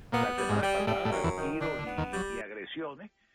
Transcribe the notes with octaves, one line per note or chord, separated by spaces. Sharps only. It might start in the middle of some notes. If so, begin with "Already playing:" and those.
A#2 A#3 B3
G3
G#2 G#3
G3
G#3
A2 G3 A3
A2 A3
F#2
E2 E3
D#3
D3 D4
D3
B3
D#2 D#3
G3
F#3